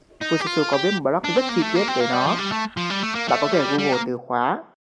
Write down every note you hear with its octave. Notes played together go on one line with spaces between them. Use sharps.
D#4
G4
F4
G4
D4
C4
A#3
A3
A#3
C4
A#3
G3
F3
G3
A3
F3
G3
A3
A#3
A3
G3
G3
A#3